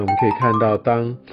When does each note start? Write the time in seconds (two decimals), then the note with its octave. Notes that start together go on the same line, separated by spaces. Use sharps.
0.08 G5
0.19 A5
0.31 A#5
0.42 C6
0.54 D6